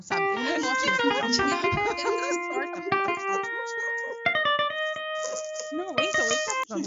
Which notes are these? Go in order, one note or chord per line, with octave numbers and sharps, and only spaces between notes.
G4
A#4
C5
C5
A#4
G#4
A#4
G4
F4
F4
G#4
F4
G4
F4
G4
A#4
F5
D#5
D5
D5
D#5
D#5
D#5
D#5
D#5
C5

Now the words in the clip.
sabe? Eu não gosto que de carro. Ele, ele transporta. Não, então, ele tava usando